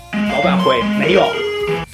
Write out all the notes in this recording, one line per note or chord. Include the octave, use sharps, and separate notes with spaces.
G#3
F5
F#3
C6
G#3
A#4
G#4
E3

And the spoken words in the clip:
老板回没有，